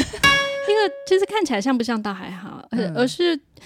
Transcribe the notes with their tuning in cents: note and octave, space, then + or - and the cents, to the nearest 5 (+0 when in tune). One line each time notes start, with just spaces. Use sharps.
C#5 +10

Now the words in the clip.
因为其实看起来像不像倒还好，而嗯而是